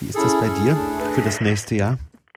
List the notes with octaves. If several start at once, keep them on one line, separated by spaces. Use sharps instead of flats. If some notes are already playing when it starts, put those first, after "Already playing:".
C#4 E4 G#4 A4
C#4 E4 G#4
A3 D4 G#4
A3 D4 G#4 B4